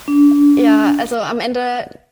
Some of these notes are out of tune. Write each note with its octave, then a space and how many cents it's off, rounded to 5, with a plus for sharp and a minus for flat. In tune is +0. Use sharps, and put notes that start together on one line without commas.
D4 -30